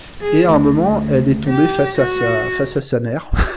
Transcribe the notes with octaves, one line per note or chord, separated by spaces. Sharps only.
G#4
D2
G4
F#4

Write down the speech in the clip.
Et à un moment, elle est tombée face à sa face à sa mère